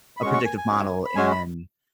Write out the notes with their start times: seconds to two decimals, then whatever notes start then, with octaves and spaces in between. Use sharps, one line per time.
0.17 B5
0.22 G#3 C#4 F#4 C#6
0.34 C#6
0.45 G#5
0.58 G#5
0.70 G#3 C#4 F#4
1.05 B5
1.16 G#3 C#4 F#4 G#5
1.31 B5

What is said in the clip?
a predictive model in